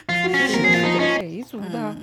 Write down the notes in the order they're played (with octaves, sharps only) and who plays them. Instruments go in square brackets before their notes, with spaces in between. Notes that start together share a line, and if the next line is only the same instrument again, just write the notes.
[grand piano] F3 [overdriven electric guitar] F4
[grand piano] F#4
[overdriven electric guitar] C#4
[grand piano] C4
[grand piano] A#3 [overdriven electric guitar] A#4
[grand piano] F3 [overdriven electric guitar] G#4
[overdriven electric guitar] F4
[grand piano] F3 [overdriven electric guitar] D#4
[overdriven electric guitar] C#4 [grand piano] D#4